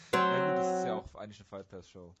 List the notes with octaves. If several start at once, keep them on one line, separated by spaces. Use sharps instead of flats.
F#3 C4